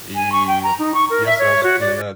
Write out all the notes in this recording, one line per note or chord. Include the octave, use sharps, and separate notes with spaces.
G#5
C#6
G5
A#5
D#4
C#6
A#4
E5
C#5
F#4
D5